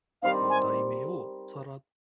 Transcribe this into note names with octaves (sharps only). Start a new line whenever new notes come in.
D#3 G3 C4 D#4 F5
G#5